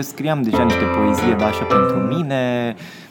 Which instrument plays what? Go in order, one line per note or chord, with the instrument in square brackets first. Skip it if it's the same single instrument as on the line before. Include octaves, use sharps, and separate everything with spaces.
[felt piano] F2
[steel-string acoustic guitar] C4 D5
D3 F#3
G4 D5
[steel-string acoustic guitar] B2 C4 [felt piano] D6 E6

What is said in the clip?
scriam deja niște poezie, da, așa pentru mine,